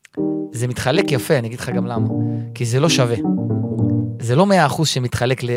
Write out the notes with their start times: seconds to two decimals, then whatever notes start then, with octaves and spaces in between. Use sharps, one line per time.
0.17 D#3 G3
0.94 D#3 G3
1.71 D3 F#3
1.96 A2 C3
2.09 A#2 D3
2.86 C3 D#3
3.17 D#3
3.24 D3 F#3
3.37 A#2 D3
3.50 A2 C3
3.63 A#2
3.71 A2
3.78 G2 A#2